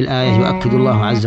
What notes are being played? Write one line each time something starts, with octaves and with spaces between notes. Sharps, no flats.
F#3
G#3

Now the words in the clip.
الآية يؤكد الله عز